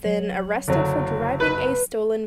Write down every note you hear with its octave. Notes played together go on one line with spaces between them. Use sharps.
F#3 C#5 F#7
F#1 D3 F#3 A4 D5
B4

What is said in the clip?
then arrested for driving a stolen